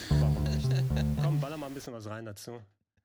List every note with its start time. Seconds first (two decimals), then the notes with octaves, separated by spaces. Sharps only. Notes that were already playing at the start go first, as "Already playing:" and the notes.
0.11 D2 D3
0.37 D2
0.64 C3
0.90 D2
1.18 D3